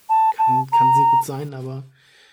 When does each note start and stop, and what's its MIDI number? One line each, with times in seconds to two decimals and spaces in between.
0.09 0.30 81
0.39 0.60 81
0.72 1.19 82